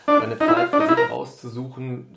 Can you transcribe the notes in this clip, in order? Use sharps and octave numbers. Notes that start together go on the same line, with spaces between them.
D4
D#4
E4
F4
D4
D#4
E4
A#4